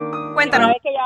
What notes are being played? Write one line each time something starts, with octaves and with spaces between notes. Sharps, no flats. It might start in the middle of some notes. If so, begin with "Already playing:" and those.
Already playing: D#3 A#3 D4 D6
D#6
A#2 G3 A#3 D4 F6